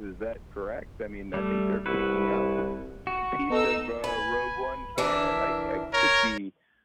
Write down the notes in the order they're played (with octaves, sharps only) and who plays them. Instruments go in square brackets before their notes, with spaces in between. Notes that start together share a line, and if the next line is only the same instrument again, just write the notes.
[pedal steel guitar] G3 A3
[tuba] C2 [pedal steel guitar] E4 F#4 B4
[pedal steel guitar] F#4
[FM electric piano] B3 A4 [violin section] D#4 E6
[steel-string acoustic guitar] B4 [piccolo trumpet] G#5
[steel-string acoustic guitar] E3 D4 A#4 [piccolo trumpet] E5
[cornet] A#4 [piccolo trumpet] C#5